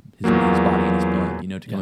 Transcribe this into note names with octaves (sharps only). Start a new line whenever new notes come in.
E2 A#2 F#3 A#3